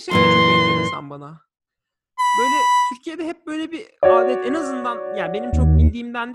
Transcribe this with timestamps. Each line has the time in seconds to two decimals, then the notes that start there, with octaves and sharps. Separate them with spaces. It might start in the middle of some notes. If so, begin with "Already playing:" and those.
0.11 F#2 A#2 E3 C6
2.19 B5
4.03 F#4 C#5 D5
5.53 D#2